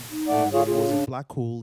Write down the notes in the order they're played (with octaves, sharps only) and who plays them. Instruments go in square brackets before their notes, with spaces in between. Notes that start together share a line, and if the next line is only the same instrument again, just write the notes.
[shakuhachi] D#4
[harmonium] A3 D5 [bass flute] F#5
[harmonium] D3 G#4 C#5 [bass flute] F4 [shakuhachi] F5
[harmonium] C#3 [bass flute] F4 [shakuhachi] G#4
[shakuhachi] D4